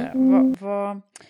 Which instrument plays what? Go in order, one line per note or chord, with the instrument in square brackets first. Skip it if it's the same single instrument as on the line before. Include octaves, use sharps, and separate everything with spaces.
[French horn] C4